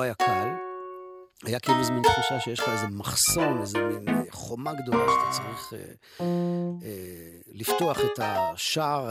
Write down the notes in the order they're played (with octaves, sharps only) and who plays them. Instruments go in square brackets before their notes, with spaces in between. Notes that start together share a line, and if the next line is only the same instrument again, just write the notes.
[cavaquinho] F#4 C#5
D#4 E5
A4 A#4 F5 F#5
A4 D5 F5
[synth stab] G1 D#6 D7
E4 F4 B4 D5 D#5 A5
D#4 F4 A#4 D5
E3 G#3 A3 B3
[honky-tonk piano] F5
[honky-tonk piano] C2 D6 [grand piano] A#4 C6
[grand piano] C6 [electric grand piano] C#6
[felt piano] F3
[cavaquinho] G#4 C5 F#5 G#5
G#5
G#4 D5
A4 A#4 D#5 G5
E5 A#5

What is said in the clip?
היה קל. היה כאילו איזו מין תחושה שיש לך איזה מחסום, איזה מין חומה גדולה שאתה צריך לפתוח את השער